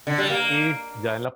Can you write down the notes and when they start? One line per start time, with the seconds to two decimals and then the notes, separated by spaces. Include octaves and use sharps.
0.07 D3
0.18 G3
0.30 A#3